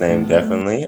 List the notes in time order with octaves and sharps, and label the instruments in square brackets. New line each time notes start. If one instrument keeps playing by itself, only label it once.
[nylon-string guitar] A2 A3 D4
A3 B3
A3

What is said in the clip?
name definitely.